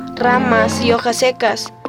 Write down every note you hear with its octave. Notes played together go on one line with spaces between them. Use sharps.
F#2 D#3 F#3 A3 C#4 G#4
C#5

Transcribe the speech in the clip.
ramas y hojas secas,